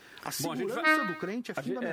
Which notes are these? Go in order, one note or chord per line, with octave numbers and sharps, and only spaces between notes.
D#4